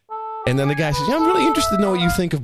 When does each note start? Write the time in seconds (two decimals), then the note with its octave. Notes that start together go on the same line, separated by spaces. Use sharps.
0.11 A4
0.44 G4
0.66 G#5
0.92 B4
1.19 A4
1.56 E5
1.85 B3
2.01 F5